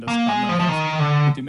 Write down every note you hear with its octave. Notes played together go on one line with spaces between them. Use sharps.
A#3
G#3
F3
F3
D#3
D3